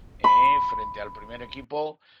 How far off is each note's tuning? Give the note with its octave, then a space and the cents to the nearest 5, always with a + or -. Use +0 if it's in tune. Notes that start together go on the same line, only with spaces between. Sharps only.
B5 +10